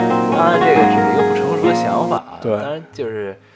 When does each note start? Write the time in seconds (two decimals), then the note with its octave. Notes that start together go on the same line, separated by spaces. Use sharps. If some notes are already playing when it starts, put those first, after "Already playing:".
Already playing: A#2 F#3 A#3 D#4
0.10 C4
0.32 C#4
0.47 F4
0.54 G#4
0.61 F#4
0.75 G#2 F#3 A#3 G#4
0.97 A#4
1.19 G#4
1.63 A#2 F3 A#3